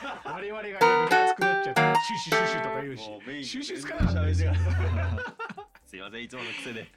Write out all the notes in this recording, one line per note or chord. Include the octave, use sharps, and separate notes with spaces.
B3 A#4
F#4 A4
G4
D#3 F#3 A#3
A#5
A3 G4 A4
F2 C4